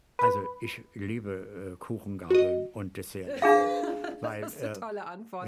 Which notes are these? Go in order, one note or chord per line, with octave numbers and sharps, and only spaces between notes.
B4
F#4 D#5
D4 G#4 F5